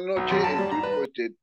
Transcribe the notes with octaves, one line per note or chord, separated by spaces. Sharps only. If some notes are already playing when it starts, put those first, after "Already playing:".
B1
F#2
A5
G3
A#5
B4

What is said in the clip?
noche estuvimos, este,